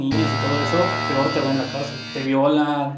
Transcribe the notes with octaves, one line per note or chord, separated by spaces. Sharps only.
D#2 A2 A#3 D#4 E5